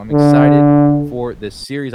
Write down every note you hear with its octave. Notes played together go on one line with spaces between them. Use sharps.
D3